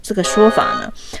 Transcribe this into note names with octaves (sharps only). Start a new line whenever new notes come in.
C3 G#4 C#5 D#5 D#6 F#6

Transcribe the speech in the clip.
这个说法呢？